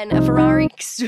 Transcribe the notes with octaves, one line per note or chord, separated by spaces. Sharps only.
C2 C3 F3 D#4
D#4